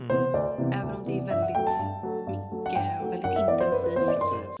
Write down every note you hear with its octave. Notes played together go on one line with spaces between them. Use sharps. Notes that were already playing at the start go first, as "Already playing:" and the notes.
C3 E3 B3 C5
D2 D5
C3 E3 B3
D2
C3 E3 B3
G2 E5
F#5
F#3 A3 G5
A5
G2
F#3 A3
G2
F#3 A3
F#5
G2 G5
F#3 A3
F#2 F#5
E5
E3 B3 D5
C5
F#2 B4
B4
E3 B3 C5
D5
F#2 C6